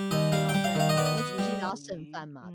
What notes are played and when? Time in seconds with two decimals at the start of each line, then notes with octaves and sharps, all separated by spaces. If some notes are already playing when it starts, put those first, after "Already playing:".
Already playing: G3
0.11 D#2 D#5
0.32 G3 F5
0.49 G5
0.54 G3
0.64 F5
0.75 D#3 F5
0.89 D#5
0.97 B3 D5
1.05 D#5
1.17 B3
1.38 G3